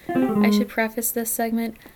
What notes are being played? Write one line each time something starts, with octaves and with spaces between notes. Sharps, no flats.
F4
C4
G4
A3
G#3